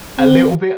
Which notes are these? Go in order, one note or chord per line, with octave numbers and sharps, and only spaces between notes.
C4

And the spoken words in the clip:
a little bit.